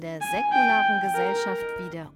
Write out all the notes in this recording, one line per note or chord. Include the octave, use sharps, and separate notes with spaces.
G#5
G5
A#4